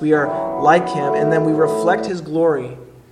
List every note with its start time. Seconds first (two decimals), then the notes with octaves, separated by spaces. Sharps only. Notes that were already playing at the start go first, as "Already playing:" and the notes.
0.13 F#2 E3 G3 G4
0.30 F#3 F#4
0.47 B3
0.83 B3
1.00 A3
1.17 A3
1.52 A2 E3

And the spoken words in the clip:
We are like Him, and then we reflect His glory,